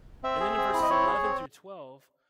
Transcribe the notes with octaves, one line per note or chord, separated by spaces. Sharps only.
C4 E5
G#4
C4
E4
D#5
C4 C#5
G#4
C4